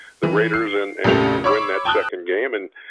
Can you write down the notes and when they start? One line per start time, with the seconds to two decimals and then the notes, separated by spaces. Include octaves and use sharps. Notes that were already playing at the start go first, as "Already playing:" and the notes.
0.23 E3
0.54 C7
1.04 A#1 F2 C#3 A3 G4 F7
1.44 C#5 B5 C#6 D6 E6
1.85 G5 A5 D#6 F#6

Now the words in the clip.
the Raiders and and win that second game and